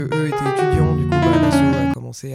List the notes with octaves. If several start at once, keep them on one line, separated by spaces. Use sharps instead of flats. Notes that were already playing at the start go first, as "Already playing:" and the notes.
Already playing: C3 D#3
A#4
G#4
G4
F#4
F2 D3 F3 A#3
F4
E4
D#4
D4
C#4
C#4